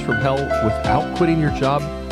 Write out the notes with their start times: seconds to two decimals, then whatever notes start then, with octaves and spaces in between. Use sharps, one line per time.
0.11 F#6
0.50 E5
0.69 E5
0.89 F#5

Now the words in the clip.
from hell without quitting your job